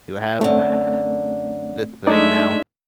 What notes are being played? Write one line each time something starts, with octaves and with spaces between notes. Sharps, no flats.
F#2 D3 A3 C4
G#3 A3 D4 D#4 D5 E5